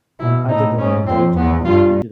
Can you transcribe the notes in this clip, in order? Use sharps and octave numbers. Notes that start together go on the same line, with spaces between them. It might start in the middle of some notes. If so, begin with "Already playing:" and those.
B2 E4
A2 D#4
G#2 C#4
F2 C4
E2 B3
G2 F4